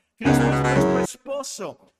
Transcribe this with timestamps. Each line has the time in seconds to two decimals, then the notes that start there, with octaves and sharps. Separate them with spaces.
0.24 C#2 F#2 C#3 G#3 B3 D#4
0.38 A#2
0.51 B2
0.63 B2
0.75 F#2 F#3 C#4 E4 G#4